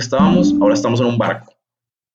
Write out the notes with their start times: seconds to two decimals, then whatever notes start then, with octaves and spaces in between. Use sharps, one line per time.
0.19 G3
0.26 A3
0.32 B3
0.38 D4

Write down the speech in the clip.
estábamos, ahora estamos en un barco.